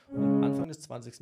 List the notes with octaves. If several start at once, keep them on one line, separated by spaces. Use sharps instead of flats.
C#3 G#3 C#4